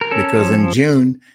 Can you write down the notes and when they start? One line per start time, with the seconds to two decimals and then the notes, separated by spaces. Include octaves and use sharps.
0.01 A#4
0.11 C#4 A4
0.35 F3
0.58 F3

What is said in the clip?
Because in June,